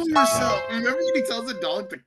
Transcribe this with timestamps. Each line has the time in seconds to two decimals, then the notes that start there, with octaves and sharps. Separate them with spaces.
0.15 E5 G#5 C#6 E6
0.50 C5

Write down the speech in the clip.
Best yourself. episode. Remember when he tells the dog to